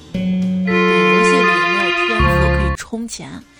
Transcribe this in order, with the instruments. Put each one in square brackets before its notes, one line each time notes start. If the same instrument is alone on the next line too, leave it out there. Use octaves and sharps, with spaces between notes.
[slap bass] F#3
[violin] F4 [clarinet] A4 [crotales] B6
[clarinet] D#6 [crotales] A6
[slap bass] C#2 [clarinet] F3 [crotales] C#6